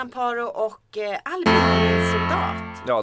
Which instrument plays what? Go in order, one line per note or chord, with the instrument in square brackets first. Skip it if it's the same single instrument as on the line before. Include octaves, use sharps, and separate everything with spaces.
[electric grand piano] F2 A3